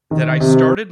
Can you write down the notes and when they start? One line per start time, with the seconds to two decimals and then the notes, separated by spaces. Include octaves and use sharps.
0.11 D#3
0.40 C3